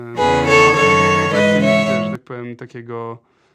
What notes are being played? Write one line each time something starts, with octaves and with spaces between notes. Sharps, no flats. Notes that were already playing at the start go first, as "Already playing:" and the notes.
E2 C#3 E3 G#4 B4
A4 C#5
F#2 D#3 A4 C#5
G#2 E3 B4 D#5
C#5 E5